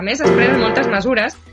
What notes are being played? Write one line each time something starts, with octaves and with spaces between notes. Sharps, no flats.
B1 F#2 C3 F3 G3 A#3